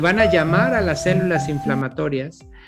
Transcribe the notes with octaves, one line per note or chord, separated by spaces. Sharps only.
E2 E5
D3 F3
E2
D3 F3
C#3 G5
A3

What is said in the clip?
van a llamar a las células inflamatorias